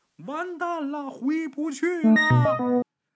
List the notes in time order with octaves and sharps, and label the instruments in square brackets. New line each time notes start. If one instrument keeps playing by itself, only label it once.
[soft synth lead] A3
A#6
B2
D#5
B3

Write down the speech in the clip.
完蛋了，回不去了！”